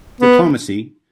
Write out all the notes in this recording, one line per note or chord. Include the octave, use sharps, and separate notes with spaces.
B3